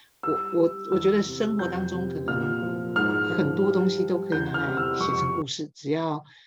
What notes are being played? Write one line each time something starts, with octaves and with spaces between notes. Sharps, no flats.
G3 E6
G3
E2 E6
C3
F2 G6
C3
A#2 F6
F3
G#2 F6
F3
G3
G3
E2 G6
F6
C3
E6
F2 C#6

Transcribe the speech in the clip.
我我我觉得生活当中可能很多东西都可以拿来写成故事，只要